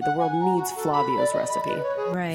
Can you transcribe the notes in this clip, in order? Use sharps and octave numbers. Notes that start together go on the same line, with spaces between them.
F#5
G#5
A#5
F#4
A4
B5
D5
D#5
B5
B4
C#5
G#4